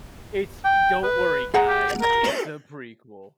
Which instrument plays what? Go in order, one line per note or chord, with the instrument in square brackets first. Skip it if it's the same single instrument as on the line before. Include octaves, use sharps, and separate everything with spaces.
[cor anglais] G5
B4
[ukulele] G#4 F#5 A#5
[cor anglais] G4
A#4